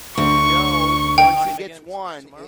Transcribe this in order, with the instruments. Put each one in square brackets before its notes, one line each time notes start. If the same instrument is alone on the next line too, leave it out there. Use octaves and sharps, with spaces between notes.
[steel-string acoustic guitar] D2 [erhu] C#6
[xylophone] G5